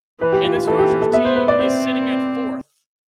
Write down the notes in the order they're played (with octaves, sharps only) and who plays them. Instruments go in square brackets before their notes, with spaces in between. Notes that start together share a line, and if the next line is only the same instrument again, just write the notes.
[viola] E3 [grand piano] B4
[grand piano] G4
F4
F4
[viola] E3 [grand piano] A4
[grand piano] G4
G4
A4
[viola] B3 [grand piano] E5
[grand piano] C5
B4
D5
[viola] C4 [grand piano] C5